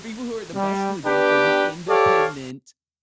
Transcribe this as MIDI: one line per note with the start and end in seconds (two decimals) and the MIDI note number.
0.55 0.90 55
1.05 1.67 59
1.05 1.67 62
1.05 1.67 67
1.05 1.67 71
1.05 1.67 79
1.89 2.26 67
1.89 2.26 69
1.89 2.26 73
1.89 2.26 74
1.89 2.26 77